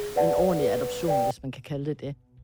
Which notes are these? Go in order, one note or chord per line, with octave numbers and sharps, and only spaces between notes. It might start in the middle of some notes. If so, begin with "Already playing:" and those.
Already playing: G#4
B4 D5 F#5 A5
B4
D5 G5